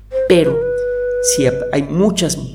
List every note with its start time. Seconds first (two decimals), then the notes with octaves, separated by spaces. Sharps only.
0.13 C5
0.33 C5
0.43 B4
0.51 A#4
0.62 B4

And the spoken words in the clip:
pero si hay muchas